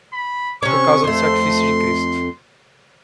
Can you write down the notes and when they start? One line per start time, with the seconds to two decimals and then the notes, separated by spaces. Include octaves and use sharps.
0.13 B5
0.63 C3 C#4 C#6
1.04 F2 A3 C6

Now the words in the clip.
por causa do sacrifício de Cristo.